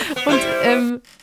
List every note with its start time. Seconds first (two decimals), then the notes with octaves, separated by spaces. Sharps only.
0.16 B3
0.29 G3 E4 C5